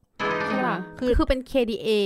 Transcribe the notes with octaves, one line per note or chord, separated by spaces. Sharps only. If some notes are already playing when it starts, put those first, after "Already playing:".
E3 G#3 B3 D4 E4
D#4
D4
D#4